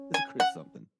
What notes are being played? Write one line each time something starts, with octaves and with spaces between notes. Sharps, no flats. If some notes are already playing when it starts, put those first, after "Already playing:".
Already playing: C#4
G#5
F#5